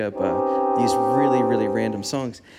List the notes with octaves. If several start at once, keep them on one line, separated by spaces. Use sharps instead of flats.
C4 C#4 D#4 G4 B4 C5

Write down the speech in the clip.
up uh, these really really random songs.